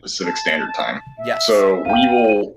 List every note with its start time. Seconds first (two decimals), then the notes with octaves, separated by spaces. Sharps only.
0.24 A5
1.18 E5
1.85 F5 G5 D#7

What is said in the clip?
Pacific Standard Time. Yes. So we will.